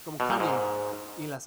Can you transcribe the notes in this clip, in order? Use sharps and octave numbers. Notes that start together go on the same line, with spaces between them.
B2
A#2
G#2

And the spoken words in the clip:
como Kanye y las